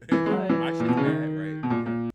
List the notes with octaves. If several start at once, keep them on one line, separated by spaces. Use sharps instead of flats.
E3
G#3
F#3
E3
A#2
B2
C#3
D#3
B2
A#2
A#2